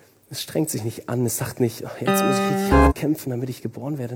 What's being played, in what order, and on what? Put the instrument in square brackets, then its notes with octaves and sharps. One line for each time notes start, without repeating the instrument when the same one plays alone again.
[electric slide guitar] G3 [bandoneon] D#6
[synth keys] C#2 [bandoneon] C3 C5 G#5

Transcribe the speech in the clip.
es strengt sich nicht an. Es sagt nicht, jetzt muss ich richtig hart kämpfen, damit ich geboren werde.